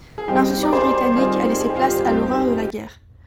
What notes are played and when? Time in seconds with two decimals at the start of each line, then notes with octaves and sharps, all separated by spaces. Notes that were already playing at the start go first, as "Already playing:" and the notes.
0.18 G#4
0.28 G3 C4 D#4 G4
0.63 D5
0.72 G#4 C5
1.16 G3 C4 D#4 F4 G#4
1.61 G#4
1.69 G4
1.76 F4
1.83 G4
2.05 G3 C4 D#4 G4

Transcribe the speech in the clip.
L'insouciance britannique a laissé place à l'horreur de la guerre.